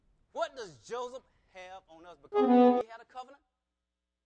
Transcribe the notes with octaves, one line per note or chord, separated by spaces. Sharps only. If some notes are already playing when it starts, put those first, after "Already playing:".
G#4
C4
B3